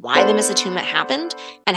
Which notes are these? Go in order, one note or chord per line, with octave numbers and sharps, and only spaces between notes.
B3 D4 A4 C5 F#5 B5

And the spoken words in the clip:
why the misattunement happened and